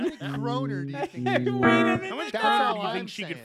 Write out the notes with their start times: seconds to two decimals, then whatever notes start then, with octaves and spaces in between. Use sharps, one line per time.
0.22 C#3
1.17 B2
1.63 A#3 E4